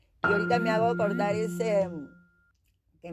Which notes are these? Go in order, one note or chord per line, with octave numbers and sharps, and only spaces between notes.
F3 F6